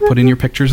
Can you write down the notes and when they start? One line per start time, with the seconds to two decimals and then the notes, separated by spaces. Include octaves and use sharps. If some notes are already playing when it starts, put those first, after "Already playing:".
0.01 G#4
0.22 G4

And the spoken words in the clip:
put in your pictures